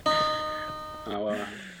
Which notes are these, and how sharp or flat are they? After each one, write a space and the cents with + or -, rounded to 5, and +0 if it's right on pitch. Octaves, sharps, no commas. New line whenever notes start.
D#4 -20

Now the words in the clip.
Aber.